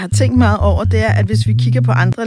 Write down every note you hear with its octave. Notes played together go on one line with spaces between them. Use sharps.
G#2
F#2
E2
F#2
G#2
A2
A2
B2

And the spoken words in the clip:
har tænkt meget over, det er, at hvis vi kigger på andre